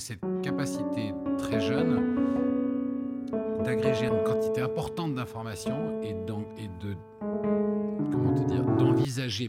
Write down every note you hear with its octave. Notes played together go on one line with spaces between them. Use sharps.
F#3
C#4
D4
C#4
A3
B3
B3
C#4
B3
A3
A3
A3
A3
A3
G#3
A3
G#3
D3
B2
C#3
B2
A2
B2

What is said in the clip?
cette capacité très jeune d'agréger une quantité importante d'informations et, et de comment te dire d'envisager